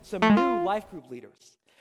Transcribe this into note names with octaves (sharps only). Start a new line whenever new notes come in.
A3
G#3
F4